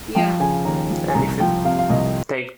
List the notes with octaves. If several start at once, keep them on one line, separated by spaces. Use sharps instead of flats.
F3 G5
C#3 G#5
D#2 A#5
F3
G#5
C2 A#5
F3 G5
C3 F5
F5
C2 D#5